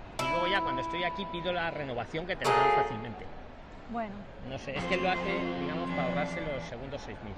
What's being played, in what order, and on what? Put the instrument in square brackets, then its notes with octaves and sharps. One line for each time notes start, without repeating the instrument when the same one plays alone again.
[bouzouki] E4
F#3 A3 A#3 G#4
[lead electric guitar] C2 F2 [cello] C5
[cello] E3 D4